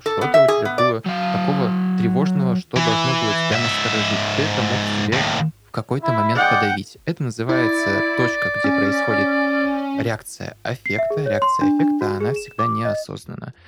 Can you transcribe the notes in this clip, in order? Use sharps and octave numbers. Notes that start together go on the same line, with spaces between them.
A4
B3
E5
G#4
B3
D5
F#3 F5
E3
G#2 E5
D#2 A2
E4
G#3 D5 F#5 G5
E4 D5
C#4
C7
E5
G#4
C#5
C6
D4
D4
F#4
G#4
E7
D6
D#5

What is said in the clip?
Что-то у тебя было такого тревожного, что должно было тебя насторожить. Ты это мог в себе в какой-то момент подавить. Это называется точка, где происходит реакция аффекта. Реакция аффекта, она всегда неосознанна.